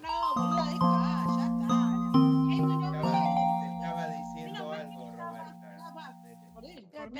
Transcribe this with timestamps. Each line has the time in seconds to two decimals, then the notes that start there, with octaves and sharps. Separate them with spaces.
0.09 A#5
0.23 C6
0.36 F3 A#3 D#6
0.52 D#6
0.81 F3 A#3 C6
1.26 F3 A#3
1.69 F3 A#3 D#6
2.14 D#3 C4 C6
2.59 D#3 C4
3.03 F3 A#3 A#5
3.14 G5
3.25 F5
3.37 G5